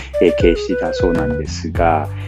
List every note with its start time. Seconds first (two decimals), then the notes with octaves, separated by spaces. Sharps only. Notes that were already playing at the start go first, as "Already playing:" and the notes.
0.14 D5
0.27 D5
0.41 B4
0.56 G#4
0.69 B4
0.83 C5
0.96 B4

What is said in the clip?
えー、経営していたそうなんですが、